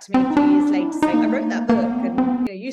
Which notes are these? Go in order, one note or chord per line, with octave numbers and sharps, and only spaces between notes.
C4
D#4
D4
E4
D#4
D#4
A#3
A3
A#3
A#3
B3
C4
B3
C4
B3